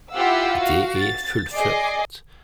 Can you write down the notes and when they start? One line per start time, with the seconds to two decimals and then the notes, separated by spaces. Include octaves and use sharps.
0.12 E4 F4 G4 F5 F#5 E6
0.58 F#4 F5
0.97 A6
1.55 G#4 D5 D#5 G#5 D6 C7